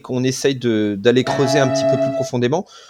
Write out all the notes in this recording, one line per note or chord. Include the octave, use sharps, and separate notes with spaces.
C#3 E5